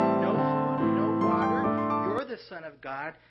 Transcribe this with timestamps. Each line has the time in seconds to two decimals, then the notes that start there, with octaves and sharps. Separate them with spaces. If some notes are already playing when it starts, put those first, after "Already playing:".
Already playing: A2 E3 G3 C4 E5 A5
0.34 D3 C4
0.78 A2 E3 C4
1.21 G2 E3 A3 C6
1.31 D6
1.42 G5 C6
1.64 A2 A3 D4 D6
1.78 C6
1.90 A5 D6